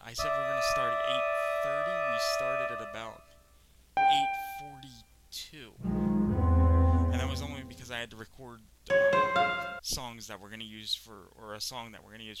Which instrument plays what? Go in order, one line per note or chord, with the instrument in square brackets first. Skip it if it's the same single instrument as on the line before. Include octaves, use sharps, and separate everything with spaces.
[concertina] D5 E5 D#6
[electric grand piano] G5
[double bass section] B1 D#3 F3 G#3
E2 G#2 B3 C4
[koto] C#5
C5
F5